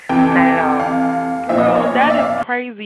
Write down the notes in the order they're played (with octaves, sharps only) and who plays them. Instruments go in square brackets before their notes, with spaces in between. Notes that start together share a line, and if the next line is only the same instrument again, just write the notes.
[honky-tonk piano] F2 C3 E3 G5
F5
B1 A#2 F3 E5
D#5
C5
C#5
C#5
D5
E5
F5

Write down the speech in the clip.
Not at all. girl, that is crazy.